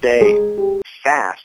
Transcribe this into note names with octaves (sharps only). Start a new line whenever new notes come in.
G#3 G#4
G4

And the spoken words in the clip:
day fast,